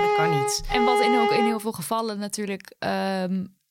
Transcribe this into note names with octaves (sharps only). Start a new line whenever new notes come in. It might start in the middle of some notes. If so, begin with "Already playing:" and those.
Already playing: G#4
G#4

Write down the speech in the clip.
dat kan niet. En wat in, ook in heel veel gevallen natuurlijk ehm,